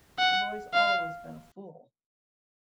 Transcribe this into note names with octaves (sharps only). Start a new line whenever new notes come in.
F#5
F5